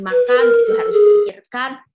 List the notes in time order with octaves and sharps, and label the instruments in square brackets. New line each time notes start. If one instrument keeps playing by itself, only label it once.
[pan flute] B4
B4
A#4
A4
G#4